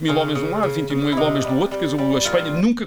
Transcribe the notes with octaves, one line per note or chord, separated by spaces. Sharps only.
C#3 C#4
C#3
C#3
C#3
E4
C3 D#4
G3
G3
G3
A#2 F4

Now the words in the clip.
mil homens de um lado, 20 mil homens do outro. Quer dizer, a Espanha nunca